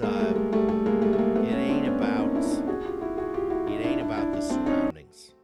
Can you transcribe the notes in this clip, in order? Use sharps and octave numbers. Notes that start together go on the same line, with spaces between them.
G#3 A#3
G3 A3
G#3
G3 A3
G3 A3
G#3 A#3
G3 A3
A3
G#3 A#3
A3 B3
B3 C#4
C4 D4
B3 C#4
A#3 C4
C#4 D#4
D4 E4
D#4
D4 E4
F#4 G#4
F4 G4
E4 F#4
F#4 G#4
F4 G4
E4 F#4
D#4 F4
D4 E4
D4 E4
D4 E4
D4 E4
C4 D4
C#4 D#4